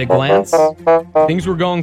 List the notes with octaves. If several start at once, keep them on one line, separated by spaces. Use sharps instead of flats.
F#2
G2
E3
D#3
E3
D#3